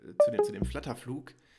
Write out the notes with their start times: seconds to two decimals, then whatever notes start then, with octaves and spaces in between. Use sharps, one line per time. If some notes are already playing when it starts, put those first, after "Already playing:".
0.20 D5
0.39 G#4
0.62 B1